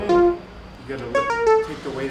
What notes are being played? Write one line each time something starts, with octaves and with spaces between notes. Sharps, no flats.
F4
C#5
A#4
A4